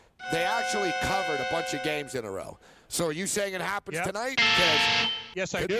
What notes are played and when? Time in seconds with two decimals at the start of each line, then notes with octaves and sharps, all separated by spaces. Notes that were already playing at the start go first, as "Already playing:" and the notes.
0.23 C5 F#5
4.39 A#3 A4